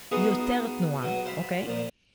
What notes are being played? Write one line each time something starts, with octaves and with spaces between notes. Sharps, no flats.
B3 D#4 F4 F#4 G#4
B2 F#3
C5 F5 B5
A#2 F3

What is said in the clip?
יותר תנועה, אוקיי?